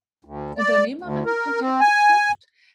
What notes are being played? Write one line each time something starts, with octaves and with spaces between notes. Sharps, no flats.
D2
D5
D2
A#4
C4
G#5